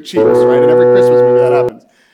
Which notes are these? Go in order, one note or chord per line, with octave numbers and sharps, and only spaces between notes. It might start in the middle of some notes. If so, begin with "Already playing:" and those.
A2
B2